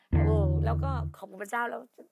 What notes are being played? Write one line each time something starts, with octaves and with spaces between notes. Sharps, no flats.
E2 D3